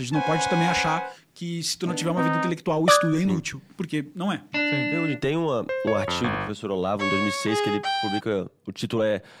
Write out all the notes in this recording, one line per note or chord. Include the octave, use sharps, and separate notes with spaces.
C#4 B4 C5 F#5 G#5
B3 D4 D#4
C4 D#4
D5 D6 D#6 F#6 G#6
D4
C5
C#5
F2
G1
C#5
G#4
G5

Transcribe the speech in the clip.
A gente não pode também achar que se tu não tiver uma vida intelectual, o estudo é inútil. Porque não é. Sim. Tem uma- um artigo do professor Olavo, em 2006, que ele publica, o título é